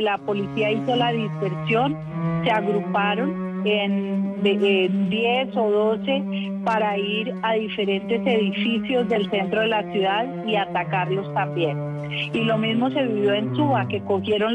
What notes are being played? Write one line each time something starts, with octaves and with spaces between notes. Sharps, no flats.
C#3
D#3
E3
F3
F#3
G3
G#3
G3
G#3
G3
F#3
G3
G#3
F#3
F3
F3
F3
D#3
D3
D#3
C3
B2
G2